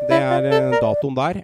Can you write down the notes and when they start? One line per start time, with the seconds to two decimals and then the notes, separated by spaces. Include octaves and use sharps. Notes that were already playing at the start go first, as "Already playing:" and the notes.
Already playing: D5
0.11 E4
0.30 F4
0.51 A4
0.72 A#4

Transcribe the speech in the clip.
Det er eh, datoen der.